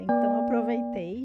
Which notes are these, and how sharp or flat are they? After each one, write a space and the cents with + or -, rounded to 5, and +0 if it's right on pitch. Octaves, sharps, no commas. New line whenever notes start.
A#3 +45 D5 +0 G5 +45